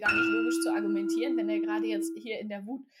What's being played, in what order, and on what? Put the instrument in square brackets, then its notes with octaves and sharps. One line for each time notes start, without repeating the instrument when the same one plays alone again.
[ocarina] E4 [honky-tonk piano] F6 E7